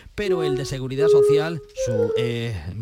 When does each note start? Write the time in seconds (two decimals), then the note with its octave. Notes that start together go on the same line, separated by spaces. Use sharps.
0.25 F#4
0.97 G#4
1.77 C5
1.87 B4
1.97 A#4
2.07 A4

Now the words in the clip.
pero el de Seguridad Social, su eh,